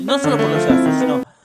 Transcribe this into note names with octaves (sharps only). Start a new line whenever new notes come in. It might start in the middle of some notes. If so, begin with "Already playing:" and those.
Already playing: C4
C#4
D3
A3
F3
C4 E4
D#3
B3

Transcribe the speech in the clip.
Y no solo por los gastos, sino